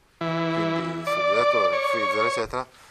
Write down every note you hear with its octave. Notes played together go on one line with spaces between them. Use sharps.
E3
D5
C#5